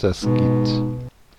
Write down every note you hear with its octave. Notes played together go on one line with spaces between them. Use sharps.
G#2 B2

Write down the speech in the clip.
das gibt.